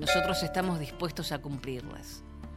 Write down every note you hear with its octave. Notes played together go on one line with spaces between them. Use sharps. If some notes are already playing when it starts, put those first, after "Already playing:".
C#5 D5 F#5 F6 C7 D#7